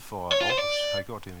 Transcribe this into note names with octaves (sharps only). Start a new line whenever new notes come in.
C#5
F4
C5
D5